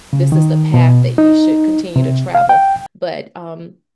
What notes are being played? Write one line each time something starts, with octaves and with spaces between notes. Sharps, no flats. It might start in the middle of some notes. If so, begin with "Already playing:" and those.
C#3
D#3
B2
D#4
C3
F5
G5